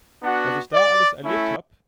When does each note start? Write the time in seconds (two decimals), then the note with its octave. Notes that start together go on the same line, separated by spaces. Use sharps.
0.23 B3 D4 F#4 F#5
0.74 D5
1.24 A3 C#4 E4